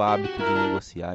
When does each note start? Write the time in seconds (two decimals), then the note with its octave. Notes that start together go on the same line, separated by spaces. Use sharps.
0.08 G4
0.24 F#4
0.39 E4 A#4
0.55 D4